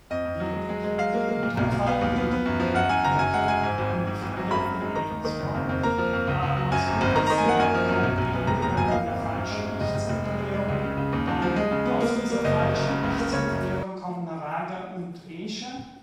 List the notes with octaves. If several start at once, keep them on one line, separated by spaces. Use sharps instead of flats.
F2 D#5
F2
F#3
G#3
G#3
G#3
F#3 F5
A#3
A#3
A#2
B1
B1
B3 F5
D#2
B3
B3
F#2
F3
F#2 F#5
F#2 G#5
F#1 A#5
F#2 G#5
G#3 F#5
G#3 G#5
G#2 G#5
G#1
G#1
G#2
G#1
F#3
F#2 B5
F#2
G#3
D#3 A#5
D#2
D#3
F#1
F2
F2
A#3 A#5
F3
F2
C#2
C#2
F#3
F#2 G#5
G#1
G#1
D#3 A#5
D#3 A#5
G#5
A#3 F#5
F#2 G#5
F3
F#2
B1
B1
B3
F1 A#5
D#2 A#5
F1 G#5
D#5
A#3 F5
G#1
G#2
F#2
G#3
G#3
F1 D#5
F1
F1
G#3
G#3
G#3
C#2
C#3
C#3
D#2
D#2
F3
G#3 D#5
C#3
B3
A#3
A#3
A#3
F#1 D#5
F#2
F#1
C#3
C#2
A#3
C#3 C#5
F#2